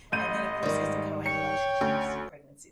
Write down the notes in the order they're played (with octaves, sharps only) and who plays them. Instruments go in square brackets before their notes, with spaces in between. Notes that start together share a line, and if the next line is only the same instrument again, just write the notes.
[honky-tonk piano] A1 G6 D#7 [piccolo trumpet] D#5
[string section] G#2 [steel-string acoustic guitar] D#3 G3
[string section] C#5 [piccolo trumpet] G5 [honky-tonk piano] C#7
[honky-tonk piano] D2 [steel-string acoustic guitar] C#4